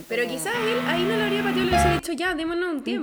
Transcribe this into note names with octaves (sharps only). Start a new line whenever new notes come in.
E2 A3
D2 E3 G3 F5 G#5